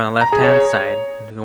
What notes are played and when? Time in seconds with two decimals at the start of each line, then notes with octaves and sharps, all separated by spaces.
0.21 A#5
0.32 G#4
0.44 C#5